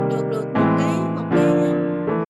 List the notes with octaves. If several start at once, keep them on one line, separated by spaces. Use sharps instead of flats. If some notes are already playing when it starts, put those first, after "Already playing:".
Already playing: C3 D#3 G3 A#3
A2 E3 G#3 C4
D3 F3 A#3 D4
E3 A3